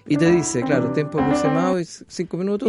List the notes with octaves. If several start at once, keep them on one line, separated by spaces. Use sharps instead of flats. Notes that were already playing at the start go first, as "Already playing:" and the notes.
D4
D2 E4
C4
C3 E3 D4
D2 C4
D4
C4